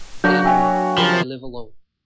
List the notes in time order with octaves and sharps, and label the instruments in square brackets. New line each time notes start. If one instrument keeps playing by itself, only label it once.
[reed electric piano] F#3 D4 [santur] A#3 F#4 [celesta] G6
[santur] C#5 E5 [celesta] G5 G#5
[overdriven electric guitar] F3 [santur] G4 A#4 B5